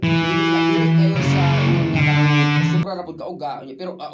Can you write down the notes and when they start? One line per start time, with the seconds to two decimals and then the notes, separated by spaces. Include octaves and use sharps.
0.03 E3
1.16 F#2 C#3
1.95 D3